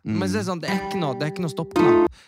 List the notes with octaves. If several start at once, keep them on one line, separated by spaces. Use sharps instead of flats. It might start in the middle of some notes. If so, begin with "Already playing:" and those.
G3
A3 D#4 F4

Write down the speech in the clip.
Men så er det sånn, det er ikke noe, det er ikke noe stoppknapp.